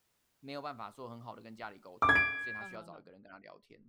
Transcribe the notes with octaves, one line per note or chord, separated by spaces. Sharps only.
D6
G#6
D7